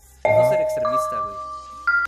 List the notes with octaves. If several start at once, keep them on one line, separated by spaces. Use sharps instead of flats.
D#5
D6
F6